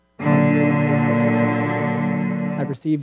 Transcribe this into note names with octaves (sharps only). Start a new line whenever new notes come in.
A#2 D3 F#3